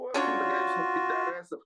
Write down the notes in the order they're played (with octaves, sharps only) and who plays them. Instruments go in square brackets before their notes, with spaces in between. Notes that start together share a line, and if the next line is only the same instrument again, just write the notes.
[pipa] C#4 D4 C#5 [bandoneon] F4 F#4